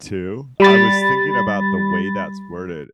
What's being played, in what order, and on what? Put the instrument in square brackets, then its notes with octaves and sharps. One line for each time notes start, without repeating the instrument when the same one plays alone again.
[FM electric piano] G3 B5 A6